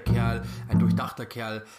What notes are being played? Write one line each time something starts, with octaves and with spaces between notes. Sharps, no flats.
C2 A#2 F#3
G#2 F3 A3